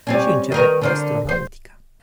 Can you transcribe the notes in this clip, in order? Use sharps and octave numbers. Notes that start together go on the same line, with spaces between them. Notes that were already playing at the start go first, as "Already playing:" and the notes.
G3 C4 C#4
D#3 A#4 B4
D3 A#4 C5
C5